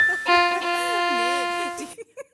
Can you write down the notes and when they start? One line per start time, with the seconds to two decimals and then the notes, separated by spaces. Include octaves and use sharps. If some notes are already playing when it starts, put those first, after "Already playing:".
Already playing: A6
0.26 F4
0.63 F4